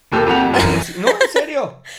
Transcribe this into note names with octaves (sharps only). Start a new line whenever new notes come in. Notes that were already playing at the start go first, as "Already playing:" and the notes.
E1 D#2 G4 A4
F2 G4 F#5 F7
F#2 D#7